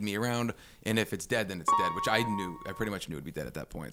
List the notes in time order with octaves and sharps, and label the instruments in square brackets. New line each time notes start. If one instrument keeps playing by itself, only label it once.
[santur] A#5 C#6